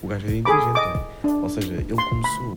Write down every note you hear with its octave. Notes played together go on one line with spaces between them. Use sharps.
G#4 A4 B5 D6
D#5 D6
D4
C6
B5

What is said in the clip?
O gajo era inteligente, não é? Ou seja, ele começou